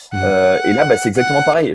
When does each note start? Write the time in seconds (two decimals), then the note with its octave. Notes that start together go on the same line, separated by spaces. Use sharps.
0.14 F#5
1.17 F#5